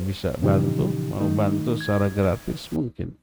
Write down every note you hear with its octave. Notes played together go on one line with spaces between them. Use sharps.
A#2 C#3 E3 F3 D#4 G4
D#3 A3 D#4
G#6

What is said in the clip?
bisa bantu, mau bantu secara gratis mungkin